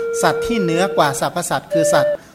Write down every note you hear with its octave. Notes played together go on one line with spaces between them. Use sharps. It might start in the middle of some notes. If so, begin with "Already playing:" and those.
Already playing: A#4
D5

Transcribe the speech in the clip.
สัตว์ที่เหนือกว่าสรรพสัตว์คือสัตว์